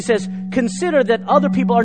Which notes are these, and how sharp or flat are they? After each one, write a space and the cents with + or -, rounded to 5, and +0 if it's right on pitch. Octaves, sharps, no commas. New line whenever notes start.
F#3 +25
F#3 +30